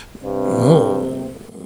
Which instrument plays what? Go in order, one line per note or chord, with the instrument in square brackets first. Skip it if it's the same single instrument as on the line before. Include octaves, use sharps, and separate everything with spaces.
[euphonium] G2 [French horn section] C3 C4